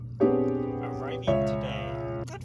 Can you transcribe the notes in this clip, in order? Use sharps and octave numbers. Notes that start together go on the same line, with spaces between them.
B3 C4 D4 G4 G#4 C#5
C#2 C#5 E5